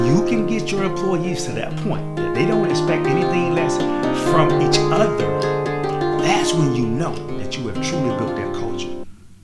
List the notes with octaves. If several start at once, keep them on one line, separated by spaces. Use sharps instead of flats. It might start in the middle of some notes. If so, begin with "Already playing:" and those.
Already playing: C3 D#4 F4
A#3
D3
D3
F3 F4
A#3
D3
D#3
D#3
G#3
G#3 F4
G4
D#3
F4
D#3
D4
A#3 D#4
G4
C3
F4
C3
G3 D4
A#3 D4
C3 D#4
D3 F4
D3 G4
G#3 G#4
G#3 A#4
D3 C5
D3 G#4
D3 G#4
G4
D3
F4
G#3
D#4
G#3 D4
D3
D3
G#3
C3
C3
D#3 C4
C4
G#3
D4
C3
F4
G3
C3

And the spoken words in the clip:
you can get your employees to that point that they don't expect anything less from each other, that's when you know that you have truly built that culture